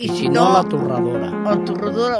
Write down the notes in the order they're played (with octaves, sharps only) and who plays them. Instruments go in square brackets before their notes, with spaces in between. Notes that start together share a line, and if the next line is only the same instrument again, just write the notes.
[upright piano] F3
F3
C#4
G#3
F3
F3
C#4
G#3
F3
F3
C#4